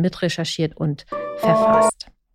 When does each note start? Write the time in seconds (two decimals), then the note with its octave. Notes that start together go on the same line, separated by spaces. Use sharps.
1.12 D5
1.43 A3
1.61 A3
1.73 A#4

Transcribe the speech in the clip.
mitrecherchiert und verfasst.